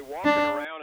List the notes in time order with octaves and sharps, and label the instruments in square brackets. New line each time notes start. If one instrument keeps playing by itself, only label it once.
[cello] D4